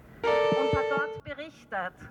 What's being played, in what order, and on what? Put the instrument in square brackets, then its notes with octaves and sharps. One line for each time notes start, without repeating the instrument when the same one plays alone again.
[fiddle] A4 [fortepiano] A#4 D5